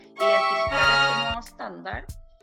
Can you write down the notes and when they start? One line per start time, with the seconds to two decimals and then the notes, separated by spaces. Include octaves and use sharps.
0.19 G4 E5 C#6
0.71 C#3 C#4 A#5 D#6 F6